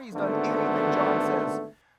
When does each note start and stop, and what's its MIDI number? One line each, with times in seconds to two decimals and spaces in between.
0.14 1.66 32
0.14 1.66 50
0.14 1.66 57
0.14 1.66 59